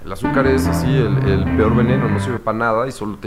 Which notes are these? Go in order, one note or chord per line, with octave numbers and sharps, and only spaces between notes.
D3 D4
C4
E2 D4
C4
E2 D4
D3
C3
E2
E2 C4
A3
C3
A3
D3 G3
G2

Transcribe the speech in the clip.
El azúcar es así el, el peor veneno, no sirve para nada y solo te